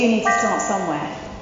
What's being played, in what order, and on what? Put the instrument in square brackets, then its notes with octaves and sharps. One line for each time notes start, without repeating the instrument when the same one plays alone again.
[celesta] F5 G5 D6 G6 A#6 B6